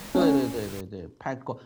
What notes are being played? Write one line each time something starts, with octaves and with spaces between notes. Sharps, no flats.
C#4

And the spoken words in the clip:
对对对对对，pack court。